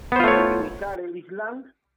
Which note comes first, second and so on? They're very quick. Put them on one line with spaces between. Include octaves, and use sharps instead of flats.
B3 C5 F4 A3 C#5